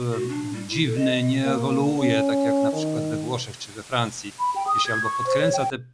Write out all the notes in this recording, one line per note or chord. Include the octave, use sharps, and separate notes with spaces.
F#4
D4
G3
E4
A4
D#5
A#3
C#4
D#3
B5
G5
D#6
G#6
C#6
C5
C#5
G5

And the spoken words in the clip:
e, dziwny nie ewoluuje, tak jak na przykład we Włoszech czy we Francji, gdzie się albo podkręca te,